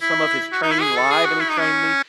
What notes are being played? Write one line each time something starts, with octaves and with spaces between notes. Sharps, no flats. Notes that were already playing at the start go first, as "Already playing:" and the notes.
Already playing: E4
F#4
D#4
E4
G#4
A4
G#4
F#4
E4
D#4
C#4